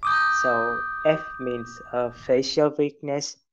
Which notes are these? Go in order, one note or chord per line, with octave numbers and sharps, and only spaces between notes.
D6 D#6 G6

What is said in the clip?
So F means uh, facial weakness.